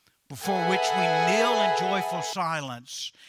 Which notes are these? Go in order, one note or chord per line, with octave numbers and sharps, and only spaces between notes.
G#4 A4 B4 E5 F#5 G#5